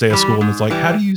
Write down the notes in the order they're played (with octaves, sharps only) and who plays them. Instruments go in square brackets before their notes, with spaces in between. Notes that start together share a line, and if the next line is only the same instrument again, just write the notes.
[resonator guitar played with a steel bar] E3 G3
G#2
E3 G3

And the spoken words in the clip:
day of school and it's like, how do you